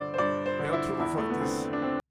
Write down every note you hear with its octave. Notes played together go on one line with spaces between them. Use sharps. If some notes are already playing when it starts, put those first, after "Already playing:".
Already playing: G2 D3 C5 D5
C5
G2 D5
C5
D3
E4
E2 E4
A3
B3
D3 C4
D4
C4